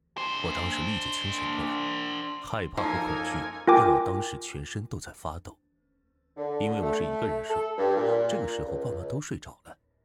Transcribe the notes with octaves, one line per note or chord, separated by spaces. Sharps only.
D4 C5
F#2 F3 A#3 D#4 A4 A#4 G#5
F4 A#4 G5 G#5 D6
D3
A3
A4
G2
A#2
C#2